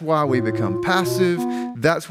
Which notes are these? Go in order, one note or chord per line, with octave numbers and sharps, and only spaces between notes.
A2 F4
B2
B3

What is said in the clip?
why we become passive. That's